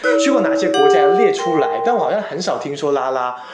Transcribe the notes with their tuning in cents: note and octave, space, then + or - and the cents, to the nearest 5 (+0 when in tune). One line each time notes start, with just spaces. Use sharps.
E4 -35 C#5 +45
G4 +30 F#5 +0 D6 +15
A#4 +0 G5 +0 C6 -5